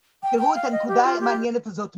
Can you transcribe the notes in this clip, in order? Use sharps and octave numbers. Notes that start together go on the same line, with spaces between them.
G5
G5
F5
D#5
G4
F4
G4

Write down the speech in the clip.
תראו את הנקודה המעניינת הזאת.